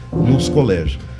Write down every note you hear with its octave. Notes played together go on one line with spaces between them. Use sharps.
E2 D3 F3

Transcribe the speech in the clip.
nos colégios.